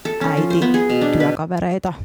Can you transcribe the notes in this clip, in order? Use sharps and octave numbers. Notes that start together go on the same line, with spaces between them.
A4
C#4
F3
C5
B3
G#4
B2
D4
B4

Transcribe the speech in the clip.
äiti työkavereita.